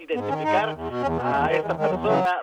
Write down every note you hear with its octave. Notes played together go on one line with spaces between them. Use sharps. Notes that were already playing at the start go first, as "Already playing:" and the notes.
G#2 B3
D#3 C#4
G#2 D#4
D#3
E2
B2
E2 C#4
B2 B3
E2 A3
G#3
D#3 F#3
E2 G#3
D#3 G#3
E2 F#3
C#3 E3 F#3